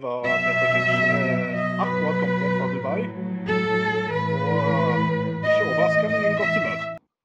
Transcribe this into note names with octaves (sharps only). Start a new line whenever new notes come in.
B2 F#3 E5
B2 F#3 D#5
B4
A2 F#3
A4
A2 E3 B4
A2 E3 D#5
D#5
E5